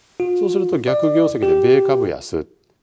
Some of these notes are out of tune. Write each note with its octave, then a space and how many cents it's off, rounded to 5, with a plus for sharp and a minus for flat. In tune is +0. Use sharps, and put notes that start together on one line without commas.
F4 +40
D5 +25
G4 -10